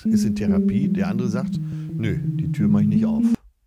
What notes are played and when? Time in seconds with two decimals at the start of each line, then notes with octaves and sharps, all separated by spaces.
0.05 A3
0.12 G#3
0.41 G#3
0.48 G3
0.84 F3
1.55 D#3
1.72 D#3
1.89 E3
2.06 C#3
2.24 D#3
2.60 G#3
2.95 A3
3.19 A#3